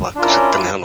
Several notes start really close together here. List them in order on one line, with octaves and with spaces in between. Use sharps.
D4 F4 A#4 E4 C#4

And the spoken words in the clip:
vaikka sitten ihan